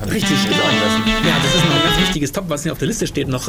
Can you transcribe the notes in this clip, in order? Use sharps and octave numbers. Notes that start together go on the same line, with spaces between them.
G3
D4
A3
A3
E2
C5
D3
E4
G#4
F#3